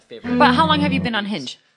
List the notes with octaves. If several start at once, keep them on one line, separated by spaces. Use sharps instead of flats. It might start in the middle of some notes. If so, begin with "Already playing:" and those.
F#2 E3 B3
F#3